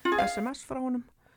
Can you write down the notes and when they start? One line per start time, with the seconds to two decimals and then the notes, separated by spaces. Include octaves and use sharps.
0.05 F4
0.12 G#4
0.18 F5